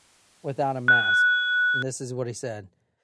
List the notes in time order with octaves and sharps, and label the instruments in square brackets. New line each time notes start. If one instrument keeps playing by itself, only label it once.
[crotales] F#6